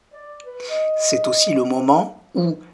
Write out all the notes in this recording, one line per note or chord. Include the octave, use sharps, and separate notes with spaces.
D5
B4
D#5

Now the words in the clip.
C'est aussi le moment où